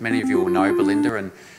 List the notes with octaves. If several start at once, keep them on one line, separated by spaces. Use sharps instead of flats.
C4
C4
F4
F4
D4
F4
D4